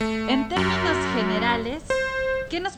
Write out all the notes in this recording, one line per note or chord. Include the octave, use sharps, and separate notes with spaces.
A3
F#2
C5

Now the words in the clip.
en términos generales, ¿qué nos